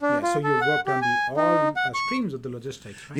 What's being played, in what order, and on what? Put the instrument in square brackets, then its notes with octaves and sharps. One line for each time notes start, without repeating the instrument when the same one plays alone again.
[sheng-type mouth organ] D4
F4
A4
F#5
G4
G#5
D#4
F#5
C#6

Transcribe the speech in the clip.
Yeah. So you've worked on the all uh, streams of the logistics, right?